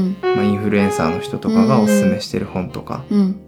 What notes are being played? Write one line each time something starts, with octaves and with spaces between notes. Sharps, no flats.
F#4
G#4
C5